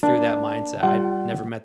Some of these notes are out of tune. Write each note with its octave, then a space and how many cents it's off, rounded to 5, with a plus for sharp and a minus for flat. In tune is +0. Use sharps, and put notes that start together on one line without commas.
A#3 +0 D4 +0
G3 +0 F4 +0 F#5 +35